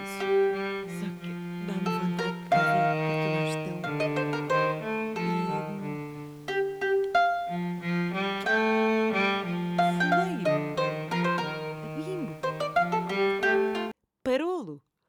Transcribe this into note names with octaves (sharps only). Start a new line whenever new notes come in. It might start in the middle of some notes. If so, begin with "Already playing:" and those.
Already playing: G3
G4
G3
F3
F3
A4
A#4
D#3 F5
D3 F5
D#5
C5
A#4
D#3 C5
A3
F3 A4
D#3
D3
G4
G4
F5
F3
F3
G3
A3 G5
G3
F3
F5
G5
F5
D3 D#5
D#3 C5
F3 A#4
C5
A#4
D#3
D#3 C5
D5
F3 F5
A4
G3 G4
A3 G4
F4